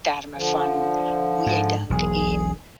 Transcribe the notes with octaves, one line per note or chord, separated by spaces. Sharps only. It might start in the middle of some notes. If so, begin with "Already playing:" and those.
D3 F3
G#2
E1 B1 G#4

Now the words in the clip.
terme van hoe jy dink en